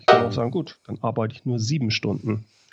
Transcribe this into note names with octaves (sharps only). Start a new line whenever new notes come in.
F#4 G4 A#4 D#5 E5 F#5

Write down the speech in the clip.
Ich kann auch mhm. sagen, gut, dann arbeite ich nur sieben Stunden